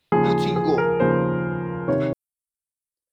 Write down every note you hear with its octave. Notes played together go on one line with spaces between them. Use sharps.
D#2 C#3 F3 G#4
G#4
A#4
D#2 C#3 F3 C5
C3 D#3 C#5